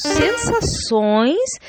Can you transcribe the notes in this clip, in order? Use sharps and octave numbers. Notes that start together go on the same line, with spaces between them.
D4
G4
D#4
A#4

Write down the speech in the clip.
sensações